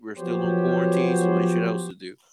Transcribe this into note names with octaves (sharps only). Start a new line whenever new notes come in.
F3 F#3 B3 G4 C5 C#5